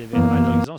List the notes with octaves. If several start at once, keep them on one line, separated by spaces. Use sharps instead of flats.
F#2 E3 A#3 B3